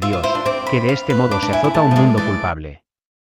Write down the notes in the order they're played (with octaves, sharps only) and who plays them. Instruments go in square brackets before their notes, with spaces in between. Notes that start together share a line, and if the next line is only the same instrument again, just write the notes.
[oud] F4 [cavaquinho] E5
[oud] F4
[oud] E4 [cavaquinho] C5
[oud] D4
[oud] C4 [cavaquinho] D6
[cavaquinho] B5
F5
B4
[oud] D4 [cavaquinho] D6
[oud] D4
[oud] E4 [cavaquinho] G#5
[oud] E4
[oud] A3 [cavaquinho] A5
[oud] F3
[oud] G#3 [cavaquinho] D5
[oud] E3 [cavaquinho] D5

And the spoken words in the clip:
Dios, que de este modo se azota un mundo culpable.